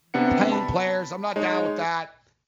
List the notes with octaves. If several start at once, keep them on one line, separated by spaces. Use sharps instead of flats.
C3 B3 D4 F#5 C#7
A5 B5
G#3 D#4 C#5